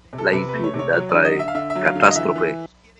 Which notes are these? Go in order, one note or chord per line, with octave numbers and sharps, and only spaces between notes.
C3
A4
C3 B4
A3 B4
C#5
C3
C#5
F#3 C#5
D5
D3
D#5
D3 E5
F5
D3 E5
E5
F#3
F5
D3 F5
D#5
E3 E5
E3